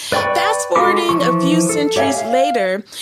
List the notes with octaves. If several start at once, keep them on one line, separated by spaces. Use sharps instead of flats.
B4 D5 G5 B5 C#6
G#3 F#4 A4 B5 D6
E3 F3 C#6
A4
G4 C#5 E5 F5 G#5
F5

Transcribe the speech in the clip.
Fast forwarding a few centuries later,